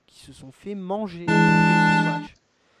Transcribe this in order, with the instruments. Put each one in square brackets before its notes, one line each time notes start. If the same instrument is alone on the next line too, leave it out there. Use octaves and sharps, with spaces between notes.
[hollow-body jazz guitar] E3 [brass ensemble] G#3 [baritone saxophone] D4